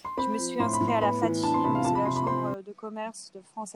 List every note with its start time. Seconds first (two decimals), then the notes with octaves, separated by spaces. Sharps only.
0.05 C6
0.17 C4 B5
0.39 F3
0.59 A2 C6
0.73 B5
0.81 A2
0.88 C6
1.01 B3 B5
1.22 E3
1.43 D4 A5
1.54 C6
1.64 C3 B5
1.75 F5
1.85 F3 A5
1.95 B5
2.05 C3 C6
2.16 B5
2.27 C4 C6